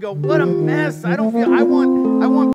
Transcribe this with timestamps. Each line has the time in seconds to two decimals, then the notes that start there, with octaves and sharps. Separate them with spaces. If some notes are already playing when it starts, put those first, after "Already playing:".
0.11 D3
0.24 G4
0.30 D#3 F4
0.43 F3
0.56 D#3
1.03 F3
1.17 A3
1.32 A#3
1.46 C4 F4
1.57 A#3
1.67 C4
2.05 A3 A4